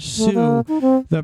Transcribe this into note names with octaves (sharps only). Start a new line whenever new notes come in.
A3
A#3
D#4
C4